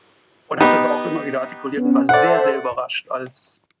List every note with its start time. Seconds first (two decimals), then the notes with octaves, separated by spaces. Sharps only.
0.61 B3 D#4 G4
1.77 B3 C#4
2.09 A4 C5 D5 E5 F#5